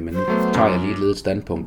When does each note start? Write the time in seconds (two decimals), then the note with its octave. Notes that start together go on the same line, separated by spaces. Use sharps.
0.13 C5
0.28 F#3 A3 B3
0.54 F#2 D6